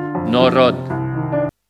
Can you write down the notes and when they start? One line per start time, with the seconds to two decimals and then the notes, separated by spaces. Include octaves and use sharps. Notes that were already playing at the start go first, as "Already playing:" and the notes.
Already playing: D3 F4
0.15 F2
0.40 F3
0.65 C3
0.90 C2
1.15 D#3
1.32 D4